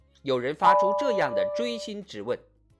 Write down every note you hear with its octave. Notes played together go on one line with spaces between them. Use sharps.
D5 G#5 B5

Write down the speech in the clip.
有人发出这样的锥心之问。